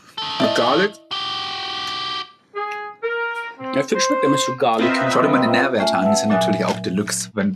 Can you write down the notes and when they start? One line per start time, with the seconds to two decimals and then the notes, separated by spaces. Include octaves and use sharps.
0.18 D#3 A4
0.40 E4 D5 D#5
1.11 F#4 G4
2.55 G#4
3.03 A#4
3.58 C4
3.94 C5
4.79 C4 F4 A#4 B4 D#5 E5
5.80 A3 C#4 F4 E5 G#5
6.02 B4 E5 F#5 G5 A5 E6
6.30 A#2 F#3 E5 G#5 D#6 F#6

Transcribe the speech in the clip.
mit Garlic, Ja, ich finde, schmeckt nämlich so garlicky. schau dir mal die Nährwerte an, die sind natürlich auch Deluxe, wenn